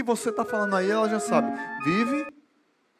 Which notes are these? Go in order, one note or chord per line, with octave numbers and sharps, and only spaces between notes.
G#4
B4
D5
E4
F5
G#4
A#3
C#4
A5
D#6
C#5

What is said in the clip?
você está falando aí, ela já sabe. Vive?